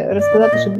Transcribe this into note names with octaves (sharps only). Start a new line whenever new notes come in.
D5
D5
D#5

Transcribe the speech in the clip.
розказати, щоб